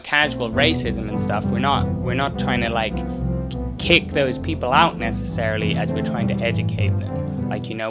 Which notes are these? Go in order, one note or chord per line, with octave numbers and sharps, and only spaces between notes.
B1 B2 A3 C4
F1 E2 B2 B3
B1 B2 G3
A1 G2 D3 G3 B3
F2 C3 G3
G1 F2 C3 E3 B3
B1 A2 F3
D2 C3 G3 B3
D2 D3 G3
C2 C3 F3 B3
C2 C3 F3 C4
B1 A2 E3 B3
F1 E2 D3 G3
E2 D3 A3 C4
F1 F2 C3
E2 D3 F3 A3
B1 A2 G3 B3
G1 G2 E3
F2 C3 E3 A3
E2 D3 A3 C4
E2 B2 G3
A1 G2 E3
G1 G2 F3
F2 D3 G3 C4
E2 B2 G3 B3